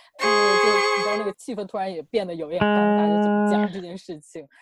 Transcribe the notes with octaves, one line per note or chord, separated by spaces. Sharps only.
G#4 C5 C#6
G#3